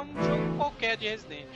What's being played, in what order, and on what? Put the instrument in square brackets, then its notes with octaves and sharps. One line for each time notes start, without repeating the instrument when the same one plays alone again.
[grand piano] D3 B3 F#4 A4 D5 [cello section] E3 A3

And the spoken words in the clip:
um jogo qualquer de Resident,